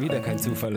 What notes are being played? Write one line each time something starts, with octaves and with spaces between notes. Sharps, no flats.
A2 C#5
E3
A2